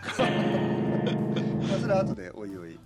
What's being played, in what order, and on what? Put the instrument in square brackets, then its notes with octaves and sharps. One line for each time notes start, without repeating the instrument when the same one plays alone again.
[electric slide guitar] A2 C3 D#3 F#3 G#3 F4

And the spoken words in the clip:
かまあそれは後でおいおい。